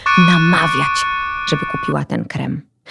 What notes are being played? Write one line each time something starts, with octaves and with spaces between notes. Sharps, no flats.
C#6 D6 F#6 A6 C#7 D7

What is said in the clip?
namawiać, żeby kupiła ten krem.